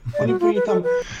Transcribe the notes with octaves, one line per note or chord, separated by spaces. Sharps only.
D5
F#4
F4
B4
A4
B4